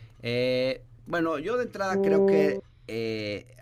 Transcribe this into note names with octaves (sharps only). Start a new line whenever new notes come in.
G3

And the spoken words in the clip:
Eh, bueno, yo de entrada creo que, eh,